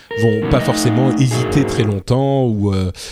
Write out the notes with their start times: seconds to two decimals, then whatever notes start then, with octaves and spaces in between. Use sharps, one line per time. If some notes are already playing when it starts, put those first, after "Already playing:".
0.11 A#4
0.42 B2 D#3 E3 G3 B3 C#4
0.59 A3 D#4 B4 D#5
1.31 G#2 F#3 A#3 D#4 G#4